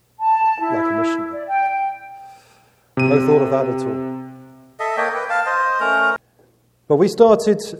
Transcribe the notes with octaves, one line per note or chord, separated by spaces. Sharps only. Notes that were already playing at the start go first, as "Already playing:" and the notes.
A5
E4
D5
G5
C3 D#7
A4 D#5 E5
A#3 C#5 D#5 G5
B4 G5
F5 A5
C5 D#5
A3 C#4 A#4 A#5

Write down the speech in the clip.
like a missionary. No thought of that at all. But we started